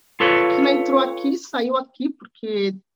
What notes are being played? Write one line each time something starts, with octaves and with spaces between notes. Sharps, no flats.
F4 A4 B4 C#5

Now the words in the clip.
Aquilo entrou aqui, saiu aqui, porque